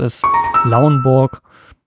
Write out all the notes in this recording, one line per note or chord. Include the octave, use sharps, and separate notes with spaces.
C#6
A#5
A#5
E6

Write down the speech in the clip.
ist. Lauenburg